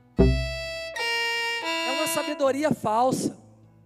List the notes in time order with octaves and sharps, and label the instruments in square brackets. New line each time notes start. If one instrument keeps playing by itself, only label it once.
[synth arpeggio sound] B1 C3 [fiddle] E5
[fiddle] A#4 [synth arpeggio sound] A#6
[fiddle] E4 F6